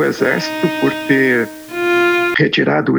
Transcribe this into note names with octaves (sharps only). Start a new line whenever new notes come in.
D#4
F4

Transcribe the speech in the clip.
o exército por ter retirado